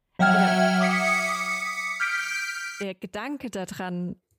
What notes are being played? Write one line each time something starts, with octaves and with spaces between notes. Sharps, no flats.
F#3 E5 F#5 G5 F6 G#6
D6 D#6 B6 C#7
F6 G6 B6 D7